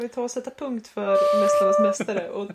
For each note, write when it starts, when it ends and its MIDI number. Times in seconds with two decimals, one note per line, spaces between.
1.05 1.91 74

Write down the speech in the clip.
vi ta och sätta punkt för Mästarnas Mästare och